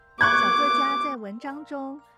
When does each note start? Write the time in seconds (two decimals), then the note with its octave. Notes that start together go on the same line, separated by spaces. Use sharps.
0.21 C#6 D6 F#6 G#6